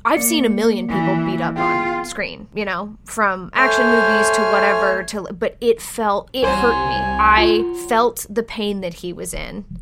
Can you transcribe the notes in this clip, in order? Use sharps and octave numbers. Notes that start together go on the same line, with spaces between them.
A#3 D5 C#7
E3
B3 F4 G#4 G5
A3 C5 C#5 G#5 F6
C2 F#3 C5 G#5
F4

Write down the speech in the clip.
I've seen a million people beat up on screen, you know, from action movies to whatever, to, but it felt, it hurt me. I felt the pain that he was in.